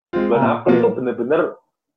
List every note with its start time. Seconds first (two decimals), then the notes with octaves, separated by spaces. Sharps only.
0.13 G#3 C4 F4
0.41 A#2
0.68 F3 A#3 F4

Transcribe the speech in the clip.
Bulan April, April itu benar-benar